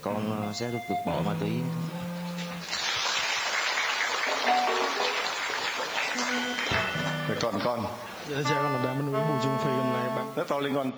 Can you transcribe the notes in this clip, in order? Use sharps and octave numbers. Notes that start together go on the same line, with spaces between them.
A#2 F3
F5
E3 D4
F3
C#4 D#5
B3 D4 F#5
F#4 A#4
C#4
G#4 B4
B6 C7
B3
F#6 F#7 G7
F#2 E5 A5 D6 E6
D#3 F#3 B3 D5
D4
A3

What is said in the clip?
con sẽ được được bỏ ma túy. Rồi còn con? Dạ cha con là đàm minh nguyễn bùi trương phi hôm nay ba nói to lên con